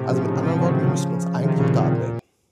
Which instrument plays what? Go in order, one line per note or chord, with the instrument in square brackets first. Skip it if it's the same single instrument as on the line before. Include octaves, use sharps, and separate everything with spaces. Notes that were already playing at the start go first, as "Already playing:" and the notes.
Already playing: [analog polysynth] A2 C3
C#3 F3
C3 D#3
C#3 F3
D#3 F#3
C#3 F3
C3 D#3
A#2 C#3
A#2 C#3
A#2